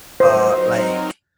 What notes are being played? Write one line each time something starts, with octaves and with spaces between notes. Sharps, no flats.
F#3 C4 D#4 A#4 C5